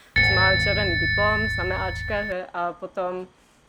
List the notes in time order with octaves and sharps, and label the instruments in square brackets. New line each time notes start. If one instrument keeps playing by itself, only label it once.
[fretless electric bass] D#1 G#1 [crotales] A6 C#7